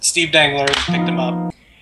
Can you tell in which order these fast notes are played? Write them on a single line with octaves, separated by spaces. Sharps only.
F3 B3 D#4 F4 A#3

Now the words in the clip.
Steve Dangler picked him up,